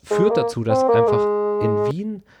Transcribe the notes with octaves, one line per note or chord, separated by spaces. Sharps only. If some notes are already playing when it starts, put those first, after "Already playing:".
G#3
A#3
C4
A#3
G#3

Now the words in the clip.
führt dazu, dass einfach in Wien